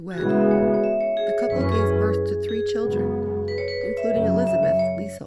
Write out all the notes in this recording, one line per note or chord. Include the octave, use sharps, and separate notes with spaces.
F#4
C#3 E3 G#3 B3 G#4
E5
E5
C#5
C#5
E5
C#5
G#4
C#5
C#5
F#2 E3 C#4 B4
B4
G#4
G#4
F#2 C#3 G#3 B3
B4
C#5
B4
C#5
E5
F#2 C#3 F#3
E5
C#5
C#5